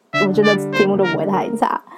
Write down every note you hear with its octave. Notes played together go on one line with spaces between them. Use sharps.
D3 E5
D3
D5
G3
A#3 C5
D3
A#4
D3
A#4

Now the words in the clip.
我觉得题目都不会太差，